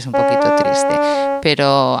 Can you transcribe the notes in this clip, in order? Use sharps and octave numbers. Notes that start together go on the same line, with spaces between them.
C#4
D4
C#4
D4
C#4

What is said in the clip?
es un poquito triste, pero